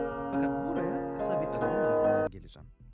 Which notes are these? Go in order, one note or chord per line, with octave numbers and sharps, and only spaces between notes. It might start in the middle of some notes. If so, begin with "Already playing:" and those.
Already playing: C#3 A#3
C#3
F3
G#3
D#3 B3
D#3 B3